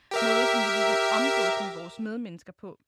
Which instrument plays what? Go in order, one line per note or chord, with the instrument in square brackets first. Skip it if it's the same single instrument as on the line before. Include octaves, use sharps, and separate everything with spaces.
[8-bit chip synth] G4 A#4 E5